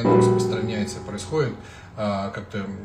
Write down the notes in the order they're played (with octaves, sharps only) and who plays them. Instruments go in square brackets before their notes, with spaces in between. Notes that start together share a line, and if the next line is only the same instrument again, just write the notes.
[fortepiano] A#1 G3 F#4 B4 B5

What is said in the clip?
оно распространяется, происходит. Как-то,